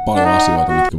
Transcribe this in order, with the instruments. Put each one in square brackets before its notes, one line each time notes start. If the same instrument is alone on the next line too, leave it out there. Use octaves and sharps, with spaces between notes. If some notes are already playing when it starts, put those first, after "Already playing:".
Already playing: [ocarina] F#5
[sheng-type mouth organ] D4
D#4
F#4